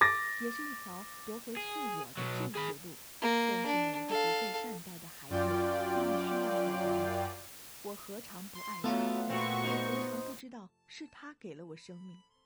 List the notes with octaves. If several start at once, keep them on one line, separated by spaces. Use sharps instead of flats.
D6 A6 A#6
G#4
B2 F#3
G#4 B5
A#3
D4
A4 F5
F#2 F4 D5 G5
C6
F#3 A3 B3 F4 A4
A#2 C4 F#4 C#6
D#4 C5